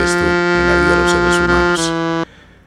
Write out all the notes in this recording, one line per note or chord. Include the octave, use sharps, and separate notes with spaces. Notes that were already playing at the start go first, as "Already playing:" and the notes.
Already playing: F3
F3
E3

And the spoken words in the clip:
esto en la vida de los seres humanos.